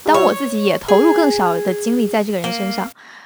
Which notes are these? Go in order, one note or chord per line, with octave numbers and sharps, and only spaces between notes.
C#5
G#4
A#3